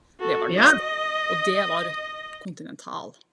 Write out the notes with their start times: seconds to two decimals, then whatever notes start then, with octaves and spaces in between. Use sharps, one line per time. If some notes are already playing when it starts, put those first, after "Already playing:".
0.20 F#4 A4
0.54 D#5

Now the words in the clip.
det var det Ja. beste. Og det var Continental.